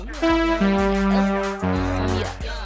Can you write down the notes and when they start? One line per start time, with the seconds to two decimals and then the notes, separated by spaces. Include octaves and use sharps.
0.22 E4
0.60 G3
1.62 F#2